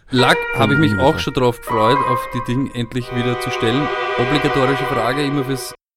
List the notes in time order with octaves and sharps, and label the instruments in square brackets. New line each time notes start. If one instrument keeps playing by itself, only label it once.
[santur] A#4
D#5 B5 C#6
C5 D#6
[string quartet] F#4 G4 B4 D#5 C6